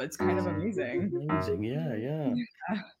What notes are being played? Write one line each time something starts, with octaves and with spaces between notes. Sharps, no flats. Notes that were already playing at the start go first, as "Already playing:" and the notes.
G2 F#4
F#4
F4
F4
F#2 D#4
G#4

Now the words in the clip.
It's kind of amazing. Amazing. Yeah, yeah.